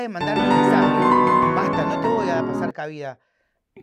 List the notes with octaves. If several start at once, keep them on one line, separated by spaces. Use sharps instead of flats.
D3 A5
G3 B3 A5
D3 A#5
G3 B3
D#3 A5
F#3 B3 C6
D#3 B5
F#3 B3 C6
E3 C#6
G#3 C#4
E3 A5
G#3 C#4
B2 A#5
G#3 C#4
B2
G#3 C#4